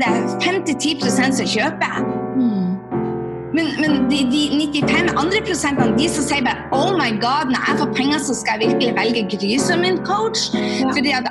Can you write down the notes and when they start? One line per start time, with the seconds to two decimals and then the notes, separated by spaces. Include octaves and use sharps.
0.06 B2 G3 B3 D4 F4
1.01 C2 B2 G3 C4
1.96 C#2 B2 F#3 A3 C4
2.92 D2 C3 F3 A3
3.86 D#2 D#3 G3 C4
4.82 D#2 C#3 F#3 A3 D4
5.77 D#2 C#3 F3 A3 D4
6.72 C#3 F3 A#3
7.67 C#2 C#3 F#3 A3
8.63 D3 F#3 A3 C#4 F4
9.58 C#2 C#3 F#3 B3
10.53 G#2 F3 G#3 B3